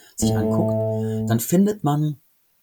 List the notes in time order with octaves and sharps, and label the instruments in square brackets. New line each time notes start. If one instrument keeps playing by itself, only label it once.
[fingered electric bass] A2 [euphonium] A3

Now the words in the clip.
sich anguckt, dann findet man